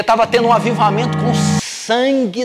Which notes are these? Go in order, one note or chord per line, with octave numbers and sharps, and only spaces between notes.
F#2 D#3 G#3 C#4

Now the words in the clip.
estava tendo um avivamento com o sangue